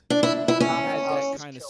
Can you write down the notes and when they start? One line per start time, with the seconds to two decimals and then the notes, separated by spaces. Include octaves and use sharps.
0.10 D4
0.23 E4
0.48 E4
0.60 C#4